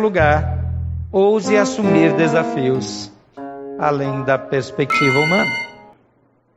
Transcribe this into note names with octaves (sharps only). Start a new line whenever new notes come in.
E1
A#3 C4
G3 G#3 B3 E4
A#3
G#2
C#3
G#3
B3 A#5 E6 F#6 C7 C#7 D#7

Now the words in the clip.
lugar, ouse assumir desafios além da perspectiva humana.